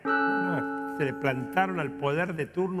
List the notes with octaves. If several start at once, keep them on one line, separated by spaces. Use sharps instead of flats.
C#4 A4 E6 F#6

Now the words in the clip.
No, no, se le plantaron al poder de turno